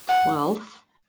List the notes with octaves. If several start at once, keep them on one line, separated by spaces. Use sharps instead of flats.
F#5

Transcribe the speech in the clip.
12.